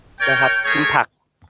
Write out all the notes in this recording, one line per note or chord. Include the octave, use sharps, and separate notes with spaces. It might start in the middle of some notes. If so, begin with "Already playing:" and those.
A#4 C#5 G5
A3 G#4 A#4 C#5